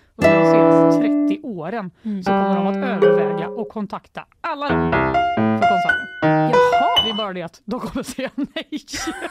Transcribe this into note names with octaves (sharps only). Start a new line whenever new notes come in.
E3 D4 E5
G3
G#4 C5 C#5
E2
C2
F5
A2
F5
F#6
D#3
B4
F5
F#7